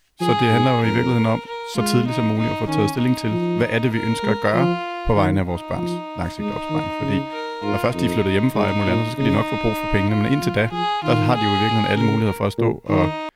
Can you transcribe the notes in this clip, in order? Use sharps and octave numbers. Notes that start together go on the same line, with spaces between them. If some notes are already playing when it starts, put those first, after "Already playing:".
F3 G#4
G#2
F2 A#4
A#4
G#3 F4
D#4
D#4
D#3 C#4
D#4
F3
A#4
G#3
F3 F4
D#3
D#4
F3
G#3 D#4
D#3
C#3
A#4
G#2 F4
F2 D#4
G#2 D#4
A#2
C#3 D#4
F4
F3
F3 G#4
D#3 F4
G#4
C#3 A#4
A#2
D#3 D#4